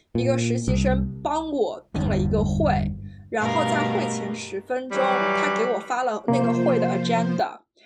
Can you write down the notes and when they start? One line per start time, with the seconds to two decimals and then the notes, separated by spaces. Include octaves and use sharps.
0.15 A#2
0.68 C2
1.94 G1 E2 G#2
3.39 G2 B2 A3 A#4 F5
4.92 E3 F#3 G3
6.28 C3 F3 A#3 C5